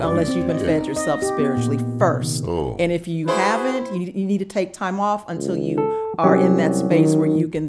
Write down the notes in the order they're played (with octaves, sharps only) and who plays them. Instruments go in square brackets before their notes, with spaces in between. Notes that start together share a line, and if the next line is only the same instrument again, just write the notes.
[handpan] D5
C4
D#5
D#4
D#5
G4
B3
A#2
C3
D#3
[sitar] E4 C5 [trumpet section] F#4 G#4 B4
[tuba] C#2
[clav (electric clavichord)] A4
[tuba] C2 [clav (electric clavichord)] F#3 C#4 G4
[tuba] D#3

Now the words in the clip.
Oh, unless you've been yeah. fed yourself spiritually first. Oh. And if you haven't, you, you need to take time off until you are in that space where you can